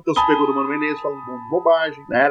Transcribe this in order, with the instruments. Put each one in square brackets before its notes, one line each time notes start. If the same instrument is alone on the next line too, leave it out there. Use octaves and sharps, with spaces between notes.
[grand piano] G#5 A5 B5 D#6 G7